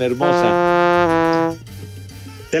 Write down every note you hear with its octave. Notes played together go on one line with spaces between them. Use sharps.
F3
E3